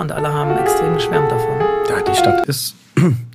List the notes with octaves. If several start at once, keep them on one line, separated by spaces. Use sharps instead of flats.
A4
F4
F#4
G4
G#4
A4
G#4
F#4
F4